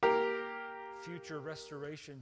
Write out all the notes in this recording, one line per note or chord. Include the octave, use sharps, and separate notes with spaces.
A#3 G4 A#4